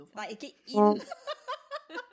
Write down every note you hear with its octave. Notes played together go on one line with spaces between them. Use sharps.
G#3